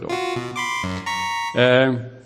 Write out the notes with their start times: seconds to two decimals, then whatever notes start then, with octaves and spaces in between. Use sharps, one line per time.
0.10 F4 F#4
0.36 B2
0.56 B5 C6 D6
0.83 F#2
1.06 A#5 C#6 B6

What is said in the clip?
Då. Eh,